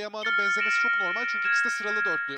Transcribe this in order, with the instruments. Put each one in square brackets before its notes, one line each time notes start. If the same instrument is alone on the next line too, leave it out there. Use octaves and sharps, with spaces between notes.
[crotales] F6 A6 C#7 G7
A#6 D7 E7 F#7
F6 G#6 E7